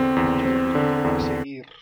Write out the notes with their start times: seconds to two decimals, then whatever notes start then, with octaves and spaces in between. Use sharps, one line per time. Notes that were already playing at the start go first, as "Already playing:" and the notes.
Already playing: E2 D3 C4
0.16 E2
0.45 C4
0.75 D3
1.04 E2